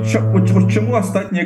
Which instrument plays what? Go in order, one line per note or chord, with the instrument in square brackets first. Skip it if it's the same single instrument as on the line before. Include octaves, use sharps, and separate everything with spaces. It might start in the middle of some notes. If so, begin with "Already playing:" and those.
Already playing: [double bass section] A2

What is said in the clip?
чаму астатнія